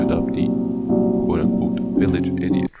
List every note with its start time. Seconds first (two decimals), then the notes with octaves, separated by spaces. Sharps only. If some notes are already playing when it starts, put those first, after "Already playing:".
Already playing: C2 A#2 F#3 C4 F#4
0.36 C2 A#2 F#3 C4 F#4
0.89 C2 A#2 F#3 C4 F#4
1.42 C2 A#2 F#3 C4 F#4
1.95 F#2 C#3 F#3 C4 F#4
2.50 C#3 F#3 C4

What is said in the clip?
adopt the quote-unquote village idiot